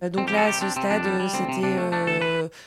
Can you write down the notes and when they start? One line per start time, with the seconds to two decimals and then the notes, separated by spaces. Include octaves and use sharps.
0.18 F2 C4
0.28 G4
0.32 G3
0.37 A4
0.47 C3 G4
0.61 C4 D4
0.76 C3 C4
0.90 F2 D4
1.05 G3
1.20 G3
1.34 D2 C4
1.49 C3
1.63 C3 D4
1.78 A3
1.92 A3 D4
2.06 D2 A4
2.21 B4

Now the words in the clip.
Euh, donc là, à ce stade, euh, c'était euh,